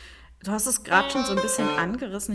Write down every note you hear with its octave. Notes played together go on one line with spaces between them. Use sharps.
C#4
C4
C5
D3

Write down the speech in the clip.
Du hast es gerade schon so ein bisschen angerissen.